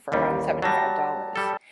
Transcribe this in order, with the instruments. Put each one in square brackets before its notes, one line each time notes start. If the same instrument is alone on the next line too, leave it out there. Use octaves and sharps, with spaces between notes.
[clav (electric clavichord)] A1 D#2 G3
[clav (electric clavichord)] F#3 G3 [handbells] D5 A5 A#6
[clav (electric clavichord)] G3 A4